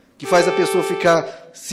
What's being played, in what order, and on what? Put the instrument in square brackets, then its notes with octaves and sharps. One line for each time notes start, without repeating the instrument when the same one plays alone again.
[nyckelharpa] G4 A4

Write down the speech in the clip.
que faz a pessoa ficar,